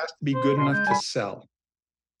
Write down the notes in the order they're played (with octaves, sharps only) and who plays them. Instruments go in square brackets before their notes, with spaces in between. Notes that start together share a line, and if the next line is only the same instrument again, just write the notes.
[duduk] C5
[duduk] B2 [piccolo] C6
[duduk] G#3 [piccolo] G6
[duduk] G3 [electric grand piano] G#5 B5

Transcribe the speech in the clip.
has to be good enough to sell.